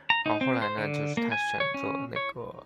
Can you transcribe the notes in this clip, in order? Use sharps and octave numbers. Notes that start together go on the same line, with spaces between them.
A#5
D#4
C4
C5
D3
A#3
G#5
C#5
C#4
C#5